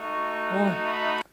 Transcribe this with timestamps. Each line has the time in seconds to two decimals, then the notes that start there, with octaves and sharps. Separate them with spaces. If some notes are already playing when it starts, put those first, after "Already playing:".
Already playing: A3 D#4 F#4 C#6
0.87 B5